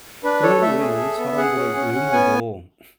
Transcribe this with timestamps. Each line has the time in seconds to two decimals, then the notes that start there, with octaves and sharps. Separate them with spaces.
0.24 D4 B4
0.43 A4 C#5
0.62 A3 E5
0.81 G#4
0.99 A4
1.18 B3
1.37 G#4 F#5
1.56 C#4
1.75 C#4
1.94 C#4
2.12 B3 G#5